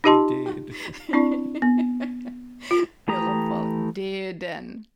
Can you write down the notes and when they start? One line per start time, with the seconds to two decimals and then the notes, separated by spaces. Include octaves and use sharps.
0.04 D#4 F4 G4 D#5 A5 C6
1.13 C4 D4 E4 D5 C#6
1.62 B3
2.71 F4
3.08 E3 A3 G4 A#5 D#6